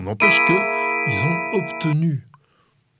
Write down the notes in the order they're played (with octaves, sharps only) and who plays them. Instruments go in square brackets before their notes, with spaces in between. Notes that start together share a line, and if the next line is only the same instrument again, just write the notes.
[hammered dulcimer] A#3 E4 G#4 [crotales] B6 D7 D#7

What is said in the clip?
N'empêche qu'ils ont obtenu